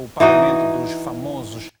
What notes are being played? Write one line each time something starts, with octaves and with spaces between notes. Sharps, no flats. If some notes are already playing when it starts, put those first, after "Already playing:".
E3 D#4 F#4 D#5